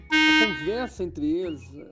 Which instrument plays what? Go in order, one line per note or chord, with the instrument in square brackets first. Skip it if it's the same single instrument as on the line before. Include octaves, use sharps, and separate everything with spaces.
[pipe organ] D#4